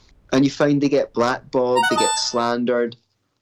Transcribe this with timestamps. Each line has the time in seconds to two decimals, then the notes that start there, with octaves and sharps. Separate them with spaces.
1.76 A#5
1.83 F#5
1.90 D#5
1.98 A5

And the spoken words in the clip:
and you find they get blackballed, they get slandered.